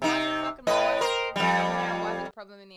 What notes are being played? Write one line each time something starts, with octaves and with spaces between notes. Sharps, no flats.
C3 D#4
A2 B4 D#5
A#4 C5
F2 G3